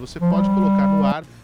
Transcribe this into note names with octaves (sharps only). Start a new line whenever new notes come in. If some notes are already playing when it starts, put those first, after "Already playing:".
F3
G3